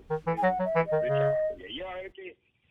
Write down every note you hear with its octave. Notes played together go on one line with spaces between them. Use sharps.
D#3
E3
G#5
F#3 F#5
F#3
E5
E3
D#5
D#3
C#3